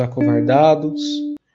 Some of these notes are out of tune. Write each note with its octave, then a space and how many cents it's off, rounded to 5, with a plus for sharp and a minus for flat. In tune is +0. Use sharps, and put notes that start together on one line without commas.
D4 +5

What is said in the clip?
acovardados,